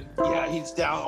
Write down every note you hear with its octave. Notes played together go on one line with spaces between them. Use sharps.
E4 C5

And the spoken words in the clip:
yeah. He's down.